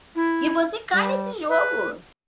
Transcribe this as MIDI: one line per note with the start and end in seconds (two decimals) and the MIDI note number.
0.15 0.65 64
0.93 1.30 55
1.49 1.90 71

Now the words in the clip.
E você cai nesse jogo.